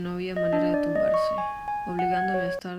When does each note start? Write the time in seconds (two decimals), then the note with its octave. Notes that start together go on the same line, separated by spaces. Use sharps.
0.36 D#5
0.53 D4
0.74 D5
0.95 D#5
1.14 C#6
1.38 G#5
1.68 G#5
1.99 F#5
2.17 G#6
2.34 C#5